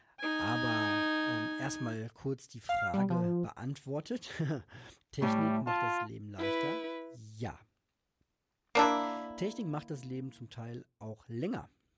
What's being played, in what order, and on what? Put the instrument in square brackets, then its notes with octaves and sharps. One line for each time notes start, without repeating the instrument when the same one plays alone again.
[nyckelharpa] D#4 G#5
[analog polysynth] F5
G3
F3
[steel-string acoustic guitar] A2 A3 G#5 [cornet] G3
[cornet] F4 [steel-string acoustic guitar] A5
[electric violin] E4 B4
[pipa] A#3 D4 E4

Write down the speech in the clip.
Aber ähm, erstmal kurz die Frage beantwortet. Technik macht das Leben leichter? Ja. Technik macht das Leben zum Teil auch länger